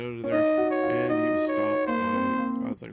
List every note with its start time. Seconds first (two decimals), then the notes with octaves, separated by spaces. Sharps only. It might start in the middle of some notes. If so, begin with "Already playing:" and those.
0.24 C#4
0.32 D#4 D#5
0.58 F#4
0.71 C#5
0.83 F4
1.09 D#4 D#5
1.48 C#5
1.87 A#3 C5
2.13 C4
2.38 A#3